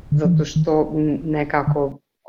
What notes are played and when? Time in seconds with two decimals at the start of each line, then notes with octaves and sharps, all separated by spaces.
0.12 D3
0.25 F3
0.34 D#3
0.56 D#3
1.67 D3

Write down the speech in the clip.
Zato što nekako,